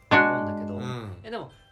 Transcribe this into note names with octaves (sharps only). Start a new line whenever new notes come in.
G#3 D4 F#4